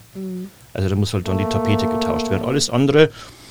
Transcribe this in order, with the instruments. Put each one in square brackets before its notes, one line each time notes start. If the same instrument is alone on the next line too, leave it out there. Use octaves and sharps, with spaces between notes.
[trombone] A3 [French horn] A#3